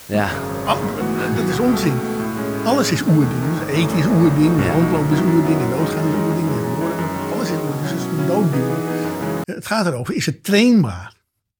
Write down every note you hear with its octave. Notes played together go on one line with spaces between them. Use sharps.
G#1
F#2 C#3
G#1
F#2 C#3
G#2
E3 B3 F#4
G#2
E3 B3 F#4
C#2
B2 A3
C#2
B2 A3
A2
G#3 C#4
A2
G#3 C#4
E2
D#3 A3
E2
D#3 A3
G#1
F#2 E3 A3
G#1
F#2 E3 A3
B1
B2 A3 D#4
B1
B2 A3 D#4
F#2
D#3 F#3 B3 E4
F#2
D#3 F#3 B3 E4
F#2
D#3 G#3 D#4
F#2
D#3 G#3 D#4
F#2
E3 G#3
F#2
E3 G#3
F#2
D#3 G#3
F#2
D#3 G#3
B2
F#3 C#4 E4
B2
F#3 C#4 E4
E3
B3 D#4 G#4 B4
E3
B3 D#4 G#4 B4
F#2
C#3 E3 G#3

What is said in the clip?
ja, Dat is onzin. Alles is oerding. Dus eten is oerding, Ja. rondlopen is oerding, en doodgaan is oerding, en geboren worden. is- Alles is oerding. Dus dat is een doodding. Maar Het gaat erover, is het trainbaar?